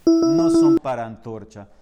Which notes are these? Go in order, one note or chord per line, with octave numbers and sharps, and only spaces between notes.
E4
E4
E4
E4